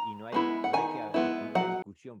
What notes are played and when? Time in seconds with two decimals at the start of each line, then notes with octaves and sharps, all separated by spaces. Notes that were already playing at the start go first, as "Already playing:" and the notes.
Already playing: A#5
0.32 G#3 B3 E4
0.64 F#5
0.73 D#3 G#5
1.14 G#3 B3 E4
1.55 F#3 F#5